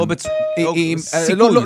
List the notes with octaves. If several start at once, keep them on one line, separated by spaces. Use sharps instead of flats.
D#5